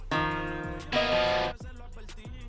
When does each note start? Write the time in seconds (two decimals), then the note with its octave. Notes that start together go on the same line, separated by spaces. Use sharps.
0.11 D#3 F3
0.93 A#3 B3 E4 D#5
1.12 B2 F3